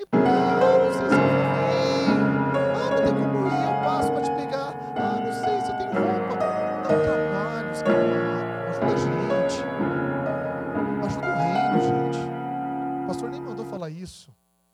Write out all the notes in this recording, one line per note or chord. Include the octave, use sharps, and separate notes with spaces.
F#1 F2 C3 D#3 F#3 G#4
F#5
F#5
A#4
C5
G#1 F#2 C#3
F1 F2 C#3 G#3
C#5
C#5
F#1 F2 C#3 G#3 D#5
F5
F#5
G#5
F#5
D#2 D#3 A#3 F#5
G#5
C2 A#2 G#3 F#5
F#5
G#1 G#2 D#3 F#3
D#5
D#2 D#3 A#3 D#5
A#1 A#2 F3 A#3 C#5
C#2 C3 F3 A#3 G#4
C#5
F1 D#2 C#3 F3
D#5
C#2 C#3 G#3
F5
G#5
F#5
C#3 F3 A#3